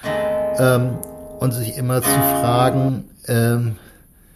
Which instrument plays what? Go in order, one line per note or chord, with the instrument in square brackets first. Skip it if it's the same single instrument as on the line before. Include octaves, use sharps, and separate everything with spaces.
[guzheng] E2 D#3 G#3 A3 C4
E2 C#3 G#3 F4 D#5 G#5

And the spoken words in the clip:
Ähm, und sich immer zu fragen, ähm,